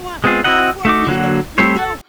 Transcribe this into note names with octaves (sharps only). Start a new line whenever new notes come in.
G#3 B3 C4 F4 G#4
C4 E4 F#4 D#5 F#5
A3 D#4 F#4 D6
D3 F#3 A#3 F#4
G3 A3 C4 C5 C#5
A4